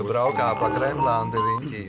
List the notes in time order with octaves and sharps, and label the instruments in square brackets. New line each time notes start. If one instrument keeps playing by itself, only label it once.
[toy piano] G5
A5
G5
D#4 G4 C5 A5
A#5
C6